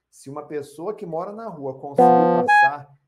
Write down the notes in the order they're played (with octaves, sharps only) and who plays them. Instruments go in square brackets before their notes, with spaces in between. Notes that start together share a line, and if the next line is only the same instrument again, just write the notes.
[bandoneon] F3 [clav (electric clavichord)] B3
[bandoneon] G#5